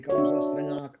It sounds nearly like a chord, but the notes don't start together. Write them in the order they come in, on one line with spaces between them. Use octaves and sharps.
C#5 F#4 E5 D4